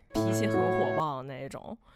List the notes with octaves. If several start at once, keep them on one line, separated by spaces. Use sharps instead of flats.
A2 C#5
F#4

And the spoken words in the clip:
脾气很火爆的那种。